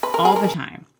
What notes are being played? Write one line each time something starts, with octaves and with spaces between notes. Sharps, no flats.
B4
A#4
G#4
A#4